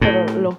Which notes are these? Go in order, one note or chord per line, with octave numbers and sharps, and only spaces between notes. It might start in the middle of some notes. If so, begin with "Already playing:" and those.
A2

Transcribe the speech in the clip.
pero lo